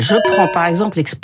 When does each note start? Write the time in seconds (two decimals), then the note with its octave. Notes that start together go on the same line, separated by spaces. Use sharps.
0.09 E5
0.17 D#5
0.25 F#4
0.32 D5
0.40 A#5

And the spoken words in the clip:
Je prends par exemple